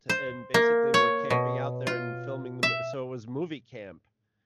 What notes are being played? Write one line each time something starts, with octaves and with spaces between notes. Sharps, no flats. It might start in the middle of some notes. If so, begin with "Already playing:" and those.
C5
A#3
C#5
B2
F4
E5